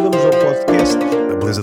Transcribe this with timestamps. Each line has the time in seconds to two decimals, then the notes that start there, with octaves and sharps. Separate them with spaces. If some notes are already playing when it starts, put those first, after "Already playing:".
Already playing: E4 G4
0.13 F3
0.32 F3
0.41 G3
0.68 A#3 D4 F4
0.79 C#4
0.90 A#3
1.01 C#4
1.12 A#3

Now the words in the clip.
vamos ao podcast. A beleza